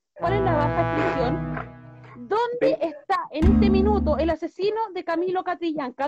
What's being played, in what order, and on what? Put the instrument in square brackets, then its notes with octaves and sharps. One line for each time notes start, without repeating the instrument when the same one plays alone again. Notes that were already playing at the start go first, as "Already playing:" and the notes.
[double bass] B1 A#2 [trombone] E3
[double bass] B1 D#3
[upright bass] D2 B3